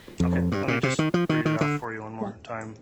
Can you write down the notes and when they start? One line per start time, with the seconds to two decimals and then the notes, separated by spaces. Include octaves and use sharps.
0.20 F2
0.52 G2
0.68 A#2
0.83 C3
0.99 D#3
1.14 F3
1.29 D#3
1.45 D#3
1.61 D3